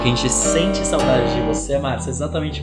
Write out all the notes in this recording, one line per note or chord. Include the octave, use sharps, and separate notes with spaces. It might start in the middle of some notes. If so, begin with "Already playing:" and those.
Already playing: A#2 F3 A3 D4
F#2 D#3 G3
F#2 D#3 G3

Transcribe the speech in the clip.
que a gente sente saudade de você, Márcia, é exatamente